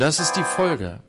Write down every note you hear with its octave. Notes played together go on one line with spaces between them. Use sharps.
B3 E4 C5 D5 G5 G#5